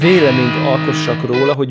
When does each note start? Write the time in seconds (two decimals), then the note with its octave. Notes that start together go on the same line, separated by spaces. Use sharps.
0.01 D#3 B5
1.34 B4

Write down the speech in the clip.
véleményt alkossak róla, hogy